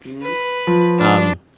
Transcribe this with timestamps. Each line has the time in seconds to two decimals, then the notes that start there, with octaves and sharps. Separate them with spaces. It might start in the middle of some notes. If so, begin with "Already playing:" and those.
0.23 B4
0.67 F3
0.99 D4